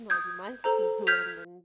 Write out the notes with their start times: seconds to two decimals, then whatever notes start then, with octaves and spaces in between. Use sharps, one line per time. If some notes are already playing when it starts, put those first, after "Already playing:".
0.10 D#6 G6 G#6
0.64 A4 C5 A#5
1.07 F6 G6 G#6 B6 F7